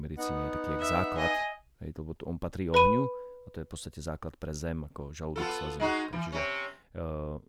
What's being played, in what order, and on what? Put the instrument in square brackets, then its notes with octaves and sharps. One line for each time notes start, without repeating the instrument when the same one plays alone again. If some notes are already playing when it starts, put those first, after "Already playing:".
[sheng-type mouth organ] B3 D#4 F#5
[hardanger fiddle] E5
[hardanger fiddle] D#5 [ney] G#5
[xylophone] B4 B5 D#7
[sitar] B3 F4 A4
G#3 D#4 F#4
E3
C3 C#4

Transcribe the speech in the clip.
medicíny je taký jak základ, hej, lebo to, on patrí ohňu a to je v podstate základ pre zem, ako žalúdok slezinu. Okay, čiže uh,